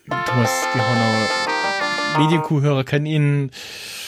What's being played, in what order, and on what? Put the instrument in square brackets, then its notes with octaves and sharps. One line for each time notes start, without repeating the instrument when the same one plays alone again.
[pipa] F4 [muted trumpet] A4
[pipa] F3
C4
F3
C4
C4
C4
F3
[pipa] D#3 [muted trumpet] G4
[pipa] G3
[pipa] D4 [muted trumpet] F4
[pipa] D4
D#3
D#3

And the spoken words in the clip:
Thomas Gehorner, äh, Medienkuhhörer kennen ihn.